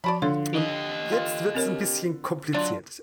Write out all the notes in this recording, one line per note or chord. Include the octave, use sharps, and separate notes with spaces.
F3 F#4 D5 A5 B5
D3 F4 C#5
G4 D#5
F4
C4 A#4 C#5
F#3 D4 F4 D5